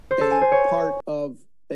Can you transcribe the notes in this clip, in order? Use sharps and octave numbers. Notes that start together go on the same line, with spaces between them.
C5
A4
G#5
C5
C#5